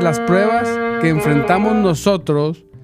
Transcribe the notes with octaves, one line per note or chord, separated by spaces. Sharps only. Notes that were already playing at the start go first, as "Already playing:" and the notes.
Already playing: A#3
G#3
A#3
A#3
G#3
B3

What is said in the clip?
las pruebas que enfrentamos nosotros.